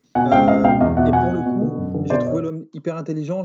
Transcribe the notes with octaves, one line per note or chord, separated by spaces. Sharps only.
B2 F#5 G#5
C#2 F5 G5
C#2 D#5 F5
B2 F5 G5
E2 D#5 F5
B2 E5 F#5
B2 F#5 G#5
B2
B2
D3
F#2
D3
B2 C5 D5
C#5 D#5